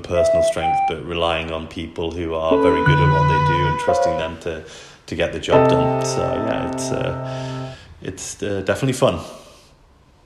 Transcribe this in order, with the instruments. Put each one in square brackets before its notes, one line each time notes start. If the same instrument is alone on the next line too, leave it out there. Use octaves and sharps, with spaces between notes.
[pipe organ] E5
G5
[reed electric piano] C#4 A4 [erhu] B4
[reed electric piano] F2 D3 F#6
C5 C#5 F5
[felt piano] C3 A4 D#5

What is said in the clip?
personal strength, but relying on people who are very good at what they do and trusting them to to get the job done. So yeah, it's uh, it's uh, definitely fun.